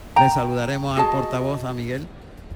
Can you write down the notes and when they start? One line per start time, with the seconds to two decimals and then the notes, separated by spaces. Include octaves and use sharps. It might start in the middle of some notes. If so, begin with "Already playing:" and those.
0.16 G5 A#5
0.97 F#4 G#4 D#5 A5